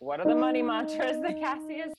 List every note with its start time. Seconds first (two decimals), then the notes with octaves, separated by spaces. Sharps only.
0.25 D#4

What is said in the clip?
what are the money mantras that Cassie has